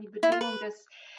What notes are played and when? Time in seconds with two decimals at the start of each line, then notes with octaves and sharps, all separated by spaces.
0.23 E4
0.32 F4
0.41 B4